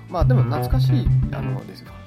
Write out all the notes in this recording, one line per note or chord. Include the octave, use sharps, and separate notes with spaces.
C3
A#2
B2
C3
B2
C3
D3
C#3
C3